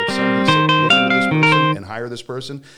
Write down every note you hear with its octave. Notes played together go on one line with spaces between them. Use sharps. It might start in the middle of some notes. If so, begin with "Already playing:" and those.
Already playing: A#4
G3 C4
D#3 C5
C5
G3 C4 F5
F5
D#3
A#4
C5